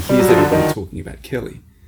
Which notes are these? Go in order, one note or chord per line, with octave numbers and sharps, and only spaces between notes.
G3
F#3
F3
D3
D#3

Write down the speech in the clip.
hears everybody talking about Kelly.